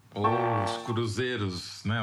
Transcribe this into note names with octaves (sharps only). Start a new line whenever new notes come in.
A#2 G5 A5 C#6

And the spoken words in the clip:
Ou os cruzeiros, né?